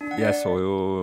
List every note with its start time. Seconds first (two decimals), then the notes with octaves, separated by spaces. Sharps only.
0.01 D4
0.11 F#5
0.21 D5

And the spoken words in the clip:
Jeg så jo